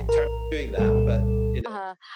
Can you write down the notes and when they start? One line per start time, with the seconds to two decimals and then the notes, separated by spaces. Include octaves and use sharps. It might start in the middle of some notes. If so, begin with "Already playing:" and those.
Already playing: A#1 A2 F3
0.09 A#4
0.78 C2 A#2 G3 A4